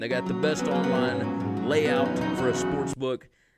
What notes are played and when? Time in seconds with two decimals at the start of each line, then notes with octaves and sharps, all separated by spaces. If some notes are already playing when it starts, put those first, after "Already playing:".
Already playing: C#4
0.11 F#3
0.26 F#3
0.43 F#3
0.48 C#4
0.59 F#3 B3
0.71 A#3
0.75 F#3
0.84 B3
0.91 A#2 C#4
1.08 G#2
1.24 F#3
1.40 G#2
1.57 F#3
1.73 A#2
1.85 F#3 B3
1.96 C#4
2.05 E2 D#4
2.16 C#4
2.21 F#3 D#4
2.38 E2 F#4
2.54 C#3